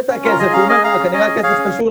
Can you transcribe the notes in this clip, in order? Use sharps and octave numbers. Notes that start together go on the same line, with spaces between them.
C#4
F4 A#4
A#5
G#4 D#5 G#5
C#4 F5 A#5
G#4 D#5 G#5
G#4 F5 A#5
C#4
C#4 D#5 G#5
G#4
G#4 C#5 F5
C#4